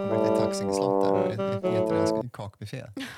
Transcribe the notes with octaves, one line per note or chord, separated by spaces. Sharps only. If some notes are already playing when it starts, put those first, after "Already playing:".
Already playing: G3
A2
G2
F#3
G3
A2 F#3
E3